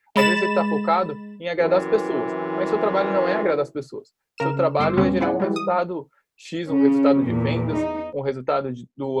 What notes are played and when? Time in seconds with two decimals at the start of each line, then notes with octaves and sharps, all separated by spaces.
0.16 G#3 B5 A6 E7
1.58 F#2 C3 E3
4.38 C#3 A#4 F6 E7
4.79 G1 C6 D6 E6
4.97 D2 A2 C3 G3 B3 C#4
5.20 E4 F4 G#4 D5 F#5
5.40 E3 G3 G#3
5.56 D#6
6.68 C#3 C#4
7.23 E2 A#2
7.76 D#4